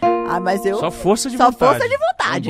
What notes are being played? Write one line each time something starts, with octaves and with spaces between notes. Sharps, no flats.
A#3 F4